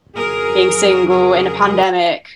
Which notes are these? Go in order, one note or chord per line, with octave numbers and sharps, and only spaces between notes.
F2 C#3 F#3 G#4 A#4
G#4 A#4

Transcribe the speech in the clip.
being single in a pandemic.